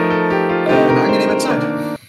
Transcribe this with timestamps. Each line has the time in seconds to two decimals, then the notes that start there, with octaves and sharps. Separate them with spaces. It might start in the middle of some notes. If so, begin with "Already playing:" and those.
Already playing: F3 A3 D#4 A#4
0.10 A4
0.30 G4
0.49 F4
0.69 D3 A3 C4 D#4 G4
0.89 A#4
1.09 C5
1.29 A#4
1.48 D#3 A#3 D4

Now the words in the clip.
äh, eine angenehme Zeit